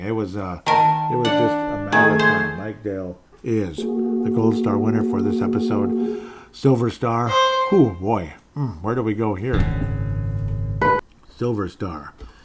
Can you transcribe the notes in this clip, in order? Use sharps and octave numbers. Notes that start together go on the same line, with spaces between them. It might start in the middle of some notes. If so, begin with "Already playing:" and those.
D#3 A#4 A5
D4 F#5
D#3 A3 G#4 G#6
C5
A#3 F#4 G#4
C5
G#1 F#2 C#3
B4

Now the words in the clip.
It was uh it was just a matter of time. Mike Dale is the gold star winner for this episode. Silver star. Whew, boy, Mm, where do we go here? Silver Star.